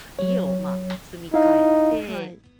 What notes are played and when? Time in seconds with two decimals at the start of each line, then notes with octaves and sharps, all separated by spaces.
0.19 F#3 C#5
1.34 D#4 E4 F5